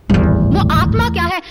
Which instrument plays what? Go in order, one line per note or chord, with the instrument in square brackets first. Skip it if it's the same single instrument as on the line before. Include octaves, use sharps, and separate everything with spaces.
[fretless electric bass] D1 G#1 G3 [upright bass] E2 A3